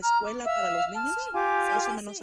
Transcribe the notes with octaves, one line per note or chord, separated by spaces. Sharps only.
A#5 F6
D6
E5 F5 E6
A5 F6
F4 G4 G#5 D6